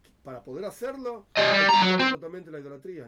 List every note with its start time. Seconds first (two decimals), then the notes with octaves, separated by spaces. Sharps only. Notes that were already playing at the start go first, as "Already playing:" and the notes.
1.38 G3 D#5
1.54 G3
1.69 G2 A#5
1.82 F#3
2.00 C4